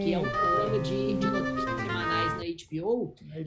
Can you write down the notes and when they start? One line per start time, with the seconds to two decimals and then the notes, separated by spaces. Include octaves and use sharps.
0.24 D5
0.33 G3 D#5
0.44 F3
0.56 D3
0.66 C3
1.23 A4
1.34 D5
1.44 D5
1.56 D#5
1.67 A#2 C5
1.78 A2 G4
1.89 A2 F4
2.00 G2 D#4
2.12 A2